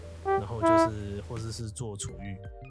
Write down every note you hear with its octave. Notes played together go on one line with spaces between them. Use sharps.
G4
E4